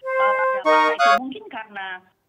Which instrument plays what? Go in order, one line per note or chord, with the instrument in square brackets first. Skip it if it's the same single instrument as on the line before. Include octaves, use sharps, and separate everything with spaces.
[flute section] C5
[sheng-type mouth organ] D#4 C#6 [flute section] A#4 D#5
[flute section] C#5 C#6 [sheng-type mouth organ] F5 D#6 F#6